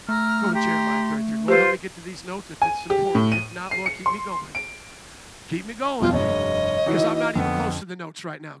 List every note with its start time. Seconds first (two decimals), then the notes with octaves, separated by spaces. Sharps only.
0.09 A3 A#5 E6 F6
0.54 G4 A#5 C6
1.48 F4 G4 B4 C5
2.62 G#5
2.90 G4
3.15 A2
3.32 D#7
3.71 C7
3.86 C#7
4.06 C6
4.55 D7
6.00 D#1 F2 B2 F4
6.13 F1 G2 C#5 D#5
6.86 E3 D#4 F#4
7.35 F2 D3 B3